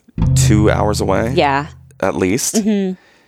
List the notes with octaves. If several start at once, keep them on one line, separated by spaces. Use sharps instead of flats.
E2 C3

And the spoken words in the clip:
two hours away Yeah. at least mm-hmm.